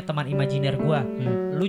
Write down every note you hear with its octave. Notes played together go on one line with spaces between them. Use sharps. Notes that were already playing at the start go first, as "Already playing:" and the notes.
Already playing: F#3
G3
A3
F#3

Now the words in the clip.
teman imajiner gua. Hmm. Lu